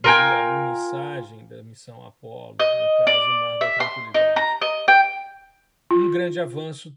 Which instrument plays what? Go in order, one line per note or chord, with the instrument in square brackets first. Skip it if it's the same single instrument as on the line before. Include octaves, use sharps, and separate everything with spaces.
[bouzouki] F4 A#4 G5 G#5
[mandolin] D#5
D5
E5
C6
D#4
A#5
D#5
G5
[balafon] F4